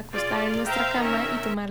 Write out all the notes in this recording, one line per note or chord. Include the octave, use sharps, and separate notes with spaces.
F4 G#4 D5
C5 E5 F5 G5 A#5
D#3 C#4 A#4 E5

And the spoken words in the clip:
acostar en nuestra cama y tomar